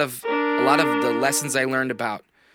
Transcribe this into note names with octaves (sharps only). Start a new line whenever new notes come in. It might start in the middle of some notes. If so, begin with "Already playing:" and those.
D4 A#4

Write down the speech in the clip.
of a lot of the lessons i learned about